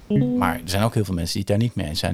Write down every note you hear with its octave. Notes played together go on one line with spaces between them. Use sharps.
G#3
C#3
B3